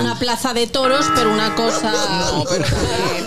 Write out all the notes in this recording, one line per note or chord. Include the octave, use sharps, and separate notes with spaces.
D#3 G#4 E6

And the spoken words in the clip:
una plaza de toros, pero una cosa. No, pero